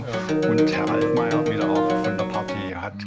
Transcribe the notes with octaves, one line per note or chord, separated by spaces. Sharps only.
F#3
D#3
F#3
D#3
C4
A#2
A#2
F3
D#3
D#3
F#3
F4
F#3
F#3
F#3
F#3
C#4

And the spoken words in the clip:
Äh, und Herr Altmaier wieder auch von der Partie hat, mhm.